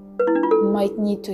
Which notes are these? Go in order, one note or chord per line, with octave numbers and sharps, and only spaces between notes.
B4
E4
D4
F4
A4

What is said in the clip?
might need to